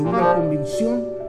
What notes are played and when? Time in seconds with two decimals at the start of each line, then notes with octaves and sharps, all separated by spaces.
0.03 A#2
0.12 A#3
0.20 F3